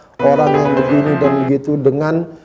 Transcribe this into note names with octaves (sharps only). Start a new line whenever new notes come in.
B2 B4
B2 B4
G4
D2 G#4
B4
C3
C5
C2
F3
C3 G#4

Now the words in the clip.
orang yang begini dan begitu dengan